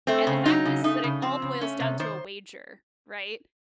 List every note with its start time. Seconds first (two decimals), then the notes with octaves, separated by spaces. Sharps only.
0.07 A3 C4
0.27 C#3
0.46 F#3 D#4
0.65 C#3
0.84 A3 D#4
1.04 C#3
1.22 F3 C4
1.42 C#3
1.61 A3 C#4
1.80 C3
2.00 D#3 C5